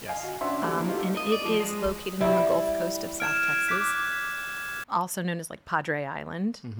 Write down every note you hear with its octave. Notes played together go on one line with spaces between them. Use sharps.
D#5 F5 G#5
F#4
C#4 D4 C5 E5 F#5 C6
F#3 G3 A3 F#4 C5
A#3 E4
A3 D#4 F4 G4
D#5
D5
F3
G#3
G3 E4
F6 G#6 D7 E7
D6 F#6 B6